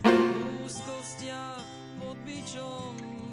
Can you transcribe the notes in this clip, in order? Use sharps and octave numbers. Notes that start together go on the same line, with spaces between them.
A3 A#3 F4 F#4 C5